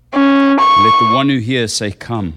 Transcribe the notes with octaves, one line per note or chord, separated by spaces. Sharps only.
C#4
C#6